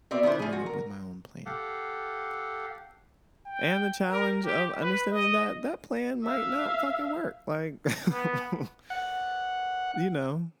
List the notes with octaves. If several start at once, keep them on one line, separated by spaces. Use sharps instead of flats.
B2 C4 D5 E5
D#3 F3 D4 E4 C5
F3 G#4
F#4
A#4
G4 A4 F5 F#5
G5
A#4
G4
B4
D#5
E5 F5
B3
F#5